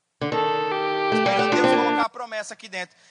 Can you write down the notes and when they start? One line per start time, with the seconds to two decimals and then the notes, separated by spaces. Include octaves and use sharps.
0.21 D3
0.32 D#3 A4
0.72 G4
1.12 A3
1.26 G3
1.39 A3
1.52 F3 D4
1.64 C4
1.72 A#3